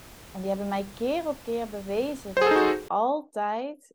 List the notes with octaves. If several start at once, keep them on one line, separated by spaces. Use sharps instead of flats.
D#4 F#4 G#4 A4 C5